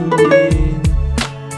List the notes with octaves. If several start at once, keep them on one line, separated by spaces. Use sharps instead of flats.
B4
A4
D4
C#5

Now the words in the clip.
病，